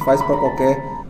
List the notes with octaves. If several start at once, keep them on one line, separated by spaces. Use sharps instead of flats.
B5
A#5
B5
A#5
A5
A#5